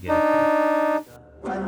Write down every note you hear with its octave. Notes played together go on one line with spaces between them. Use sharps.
D4 D#4